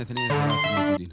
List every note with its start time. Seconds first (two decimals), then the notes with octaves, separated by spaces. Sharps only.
0.17 A#5
0.30 D3
0.50 C6
0.64 E5
0.77 D4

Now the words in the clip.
اثنين ثلاثة موجودين